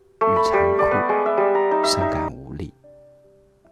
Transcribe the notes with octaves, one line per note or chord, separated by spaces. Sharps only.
A3
B5
G3
D5
B3
G#3
E5
G3
A#5
D#4
E5
D#4